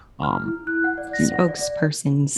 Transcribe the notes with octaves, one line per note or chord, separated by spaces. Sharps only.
F6
E4
F#6
F#5
D5
A#6
F#5
D5
D5